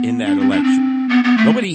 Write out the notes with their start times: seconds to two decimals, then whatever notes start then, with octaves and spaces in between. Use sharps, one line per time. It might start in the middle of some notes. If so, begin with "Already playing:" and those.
Already playing: B3
0.25 D4
0.39 C4
0.51 D4
0.64 C4
1.09 B3
1.24 B3
1.38 A3